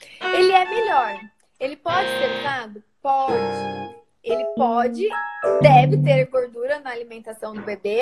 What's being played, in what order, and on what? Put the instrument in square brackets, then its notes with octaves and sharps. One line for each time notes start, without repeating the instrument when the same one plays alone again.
[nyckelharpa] F#4
A5
[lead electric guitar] B2 A#4 [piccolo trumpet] C5 [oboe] G5
[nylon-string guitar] G2 C3 F4 [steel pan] A4 A#4 [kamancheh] G#5
[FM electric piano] G#4 E5
A#3
G#5 A#5 E6 G#6
G4 A4 B4 D5 E5 E6
D3 F#3 B3 C4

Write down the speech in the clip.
Ele é melhor. Ele pode ser usado? Pode ele pode, deve ter gordura na alimentação do bebê.